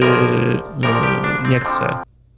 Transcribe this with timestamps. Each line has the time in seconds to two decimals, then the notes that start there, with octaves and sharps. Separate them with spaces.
0.02 C2 A#2 F3 A#4
0.83 C2 A#2 F3 A#4
1.03 G4
1.24 D4
1.45 C4
1.65 F2 D3 F3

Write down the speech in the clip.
y, nie chce,